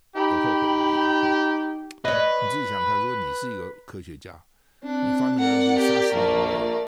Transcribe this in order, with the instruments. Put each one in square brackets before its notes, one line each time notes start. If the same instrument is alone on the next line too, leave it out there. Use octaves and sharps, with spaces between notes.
[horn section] D#4 G4 [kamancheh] G5 B5
[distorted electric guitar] B4 [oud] C#5 D#5
[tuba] C4 [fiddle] D4 F#6
[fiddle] A#4 D5 [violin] F#5
[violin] G4
[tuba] A#1 [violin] A3 A#3